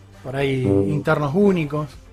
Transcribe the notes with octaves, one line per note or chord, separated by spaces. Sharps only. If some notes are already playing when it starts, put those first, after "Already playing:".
G2